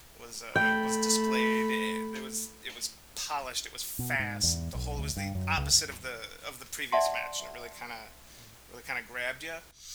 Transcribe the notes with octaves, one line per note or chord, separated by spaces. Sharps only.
A3 G5 B5
B2
G#2
E2
B1
D2
G2
F#2
C#2
D5 E5 F#5 A5 C6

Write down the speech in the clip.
was uh, was displayed. It was it was polished. It was fast. The whole it was the opposite of the of the previous match, and it really kind of really kind of grabbed you.